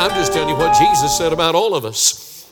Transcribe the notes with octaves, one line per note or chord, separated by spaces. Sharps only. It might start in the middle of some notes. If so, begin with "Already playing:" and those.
Already playing: G3 A#3 D4 F4
G4 G5
A#4 A#5
G#4 G#5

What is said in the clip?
I'm just telling you what Jesus said about all of us.